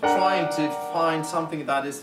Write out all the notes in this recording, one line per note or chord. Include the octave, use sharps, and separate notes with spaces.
D4 A#4 F#5 G5 A#5